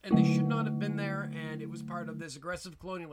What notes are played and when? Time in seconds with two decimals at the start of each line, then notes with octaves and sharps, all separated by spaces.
0.11 D3 F#3 A3 E4